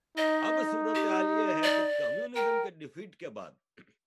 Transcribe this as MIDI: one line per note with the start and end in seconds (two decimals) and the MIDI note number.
0.17 1.88 63
0.17 0.68 75
0.95 1.51 67
1.63 2.25 74
2.36 2.64 70
2.36 2.65 79